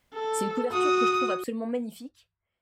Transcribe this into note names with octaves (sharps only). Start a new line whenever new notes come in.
A4
F#4 D#6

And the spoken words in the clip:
C'est une couverture que je trouve absolument magnifique.